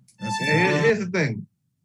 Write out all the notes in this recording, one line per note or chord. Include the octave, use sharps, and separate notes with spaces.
A5
D3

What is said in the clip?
That's And here- here's the thing.